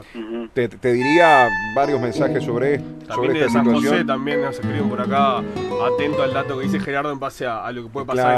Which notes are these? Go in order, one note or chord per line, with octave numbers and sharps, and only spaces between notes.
A5
E4 G4
D3 D#3 B3 D#4
B5
A#3
D4
B4
A2
G#3
G3
G#3
D#2
F#4
B4
D3
C5
B2
G3